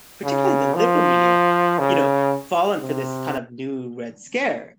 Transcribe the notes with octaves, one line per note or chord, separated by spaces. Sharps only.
C#3
F3
C#3
C3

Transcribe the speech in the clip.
particularly the liberal media, you know, fallen for this kind of new red scare.